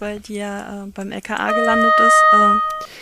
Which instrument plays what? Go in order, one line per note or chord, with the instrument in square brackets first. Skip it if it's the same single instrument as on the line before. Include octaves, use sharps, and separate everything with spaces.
[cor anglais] D#5